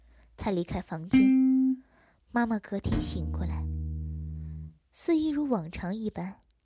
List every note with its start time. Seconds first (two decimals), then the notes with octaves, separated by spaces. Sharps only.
1.13 C4
2.92 D#2 D4